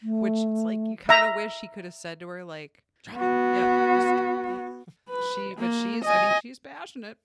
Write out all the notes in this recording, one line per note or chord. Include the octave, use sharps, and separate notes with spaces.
A3
E5 A#5
B3 F#4
B4
A#3
D#5 G#5